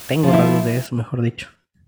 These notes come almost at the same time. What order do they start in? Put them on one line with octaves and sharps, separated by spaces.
F3 F4 E4 A3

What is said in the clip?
Tengo rasgos de eso, mejor dicho.